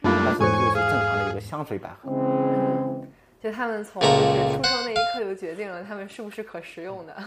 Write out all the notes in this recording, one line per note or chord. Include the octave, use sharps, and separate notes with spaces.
F#2 G3 A3 A#3 D4 D#4 F4 F5
E2 G#2 A4 C5 C#5 G#5 C#6
G#4 F5
C#3 E3 G#3 C4
C#2 A#2 A3 A#5 B5
C5 F#5
F5